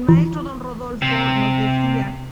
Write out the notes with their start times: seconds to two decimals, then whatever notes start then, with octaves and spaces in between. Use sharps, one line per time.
0.09 E3
1.02 C3